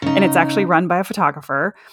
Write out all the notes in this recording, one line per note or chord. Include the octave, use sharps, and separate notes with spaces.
C#3 D#4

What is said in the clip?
And it's actually run by a photographer.